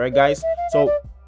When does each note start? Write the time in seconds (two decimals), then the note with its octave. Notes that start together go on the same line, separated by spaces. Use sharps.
0.12 C#5
0.42 E5
0.57 F5
0.71 E5
0.86 D5